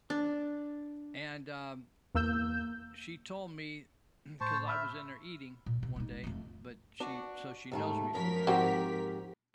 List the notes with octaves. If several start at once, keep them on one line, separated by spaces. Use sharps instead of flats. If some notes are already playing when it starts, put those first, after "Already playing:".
D4
E2 A#3 E6 G6
A2 C5 A5 C#6
E5 B5 F6
A#2
C3
G#3 D#4
F2 A3
D4 F#4
D#2 G#2 A3
F#2 F3 A#4 B6
G#2 C4 F#4 G4